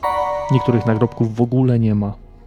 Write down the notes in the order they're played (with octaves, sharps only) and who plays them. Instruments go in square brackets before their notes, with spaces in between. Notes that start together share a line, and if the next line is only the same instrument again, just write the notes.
[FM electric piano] D5 F#5 A#5 B5 C#6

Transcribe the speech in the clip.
Niektórych nagrobków w ogóle nie ma,